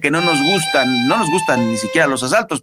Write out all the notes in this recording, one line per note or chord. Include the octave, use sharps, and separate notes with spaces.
G5
G5
A5
C5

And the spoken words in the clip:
que no nos gustan, no nos gustan ni siquiera los asaltos,